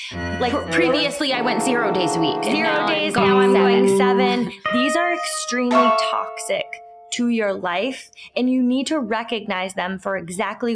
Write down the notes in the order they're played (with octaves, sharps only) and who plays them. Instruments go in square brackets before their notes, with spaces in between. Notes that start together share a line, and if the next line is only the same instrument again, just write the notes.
[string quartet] F2 F#6
E3
[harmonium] C#3 E3 A3 A#3 D4 F#4
[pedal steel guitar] G3
D#5
[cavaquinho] A4 E5 F5 C#6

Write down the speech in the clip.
Like Pr- previously, I went zero days a week. Zero now days. I'm now I'm seven. going seven. These are extremely toxic to your life and you need to recognize them for exactly